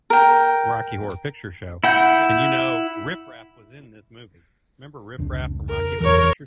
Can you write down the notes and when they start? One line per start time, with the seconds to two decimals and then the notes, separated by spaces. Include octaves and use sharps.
0.10 A#4 G5
1.84 E4 F#5 G6
5.18 F1 C#2 D4
5.69 A#4
6.01 F#1 E2 E3 A#4 C#5